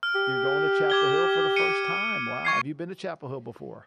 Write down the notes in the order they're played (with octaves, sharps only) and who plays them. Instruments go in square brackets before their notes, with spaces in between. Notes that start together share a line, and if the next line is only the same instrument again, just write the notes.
[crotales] F6
[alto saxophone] G4
[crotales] D6 G#6 G7
C#7 D#7
C#6 G#6 C7